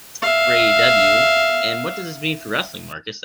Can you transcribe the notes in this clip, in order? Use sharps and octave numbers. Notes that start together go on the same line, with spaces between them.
E5 F5